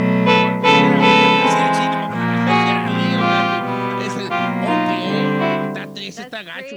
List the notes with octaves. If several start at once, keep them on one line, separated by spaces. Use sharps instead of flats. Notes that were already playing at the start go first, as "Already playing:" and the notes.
Already playing: B2 F#3 A3
A4 B4
C#3 F3 G#3 B3 A4 B4
A4 B4
E3 G#3 C4
A#2 F3 A#3
F#4 G#4
A#2 F3 G#3 C4
F4 G4
B2 G3 B3
B2 F#3 A#3 F4 G4
D#4 F4
D3 G3 C4
E4 F#4